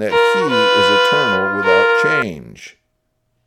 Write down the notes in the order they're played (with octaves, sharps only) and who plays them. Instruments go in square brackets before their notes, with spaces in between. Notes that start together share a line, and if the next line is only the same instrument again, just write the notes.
[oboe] F4 [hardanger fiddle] A#4
[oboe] F#4
[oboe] F4 [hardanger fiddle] B4
[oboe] F4 [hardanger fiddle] A#4